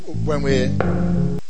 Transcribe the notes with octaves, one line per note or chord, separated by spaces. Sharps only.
A1
G2 D3
E1 F3
C#3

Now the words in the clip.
when we're